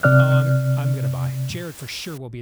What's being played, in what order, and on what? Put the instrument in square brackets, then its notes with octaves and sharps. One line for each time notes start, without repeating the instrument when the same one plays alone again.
[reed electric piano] C3 D5 F6 F#6